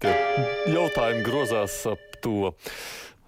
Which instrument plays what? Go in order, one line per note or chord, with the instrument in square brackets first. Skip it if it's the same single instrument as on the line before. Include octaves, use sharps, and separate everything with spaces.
[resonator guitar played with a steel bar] G4 G#4 F5 [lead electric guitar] D5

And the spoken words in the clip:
tie jautājumi grozās ap to.